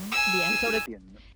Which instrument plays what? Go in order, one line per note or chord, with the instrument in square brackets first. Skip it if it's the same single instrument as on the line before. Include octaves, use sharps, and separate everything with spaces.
[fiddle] G#5 E6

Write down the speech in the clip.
Bien, sobre,